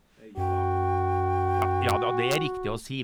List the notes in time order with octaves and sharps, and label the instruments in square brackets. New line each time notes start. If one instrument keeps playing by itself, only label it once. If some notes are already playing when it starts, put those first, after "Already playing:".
[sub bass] F#2 [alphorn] F#4 [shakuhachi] G5